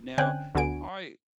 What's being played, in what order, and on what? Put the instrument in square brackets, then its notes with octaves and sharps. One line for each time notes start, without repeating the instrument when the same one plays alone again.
[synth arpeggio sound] D3 C4 C#4 G5 G#5 F#6
D2 D3 B3 F#4 G#5 D7